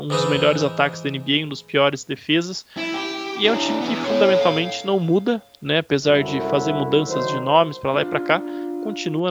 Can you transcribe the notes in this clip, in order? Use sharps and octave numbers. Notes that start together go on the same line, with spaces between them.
G#2 E3 D#4 B4 E5
E4
G4
D4 E4
B3 E4
A4 C#5
F5
C2 F#2 A3 E4 F#4
D#3 F#3 A#4 C5
D4 F4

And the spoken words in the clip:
um dos melhores ataques da NBA, um dos piores defesas. E é um time que fundamentalmente não muda, né? Apesar de fazer mudanças de nomes para lá e para cá, continua